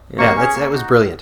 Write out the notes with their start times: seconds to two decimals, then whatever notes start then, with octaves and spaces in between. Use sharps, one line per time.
0.18 A#3 C#6
0.36 C#4 G#4
0.54 A#3
0.73 D#4 F#4